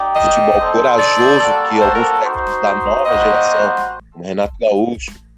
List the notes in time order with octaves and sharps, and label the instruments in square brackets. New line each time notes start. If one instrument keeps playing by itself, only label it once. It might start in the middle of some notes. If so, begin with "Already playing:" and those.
Already playing: [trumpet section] D#4 G4 D5 G5
[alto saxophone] D#5
[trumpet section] D#4 A4 C5
[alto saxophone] D5
[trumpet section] G3 A#3 F#4 A4
[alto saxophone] C5
A#4
[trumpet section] D#4 F#4 C5
[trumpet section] G3 A#3 F#4 C5 F#5 [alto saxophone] D#5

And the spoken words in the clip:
futebol corajoso que alguns técnicos da nova geração, como Renato Gaúcho,